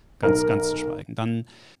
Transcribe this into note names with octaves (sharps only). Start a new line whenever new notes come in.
B1 A#4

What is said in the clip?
ganz, ganz zu schweigen, dann